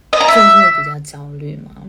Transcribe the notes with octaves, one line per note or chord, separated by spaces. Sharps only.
D#5
A#5
E5